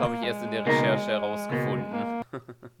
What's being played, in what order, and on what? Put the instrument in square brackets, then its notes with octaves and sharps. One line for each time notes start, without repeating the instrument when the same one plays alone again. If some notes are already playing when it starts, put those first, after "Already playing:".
Already playing: [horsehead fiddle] A#3
G#3
[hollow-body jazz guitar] C#2 B2 A#3 D#4 A#4
C#2 B2 A#3
[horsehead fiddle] A#3